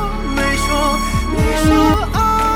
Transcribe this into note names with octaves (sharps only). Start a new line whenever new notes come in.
C#6
D#4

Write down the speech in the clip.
没说，你说爱